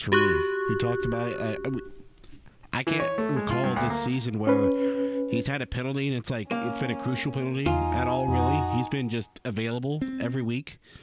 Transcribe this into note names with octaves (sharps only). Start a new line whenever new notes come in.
F#4 G4 C#6 F#6
E3
C#5
A3
G#3
F4
G2
D2
A#3
C#4 B4
A#3 C#4
E2 D#4 F4 G#5
F2 D#4 F#4
C4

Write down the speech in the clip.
For me, you talked about it. I, I- I can't recall this season where he's had a penalty and it's like it's been a crucial penalty at all. Really, he's been just available every week.